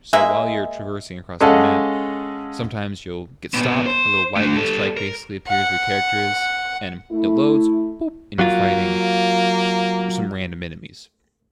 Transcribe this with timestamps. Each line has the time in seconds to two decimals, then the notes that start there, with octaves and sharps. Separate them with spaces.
0.13 G#3 A#3 E5
1.41 G#3 C#4 A4 D#5 F5 F#5
3.54 A#2 B3
3.86 C5
4.36 A3 D4
4.56 G3 A4
4.97 A#4
5.48 F#5
7.11 A3 E4
8.39 F#3 A#3 F4